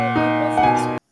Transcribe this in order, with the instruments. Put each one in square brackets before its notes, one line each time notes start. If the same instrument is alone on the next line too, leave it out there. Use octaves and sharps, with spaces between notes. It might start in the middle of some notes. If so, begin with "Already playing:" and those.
Already playing: [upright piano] A#2 F#5
D#4
F#5
B2 G#5